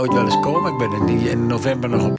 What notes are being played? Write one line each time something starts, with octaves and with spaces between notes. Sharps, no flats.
D3 G3 C4 B5
A5
C6
F2 D3 F3
C3 E3 G3 C4